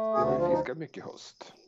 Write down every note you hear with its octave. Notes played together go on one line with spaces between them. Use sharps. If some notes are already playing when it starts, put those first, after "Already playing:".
Already playing: A3
D2 G#4
F#4
F3 F4
D#4